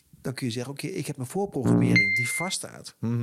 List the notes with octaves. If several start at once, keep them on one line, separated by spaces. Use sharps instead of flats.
A#1
C7